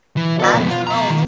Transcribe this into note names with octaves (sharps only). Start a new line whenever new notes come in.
E3
A4 B4
F2 B2
F4
B2 A#5
D#3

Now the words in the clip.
Ah, ah não, não